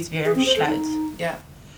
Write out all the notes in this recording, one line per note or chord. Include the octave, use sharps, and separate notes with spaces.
G#4
C4
C5
A4
D#4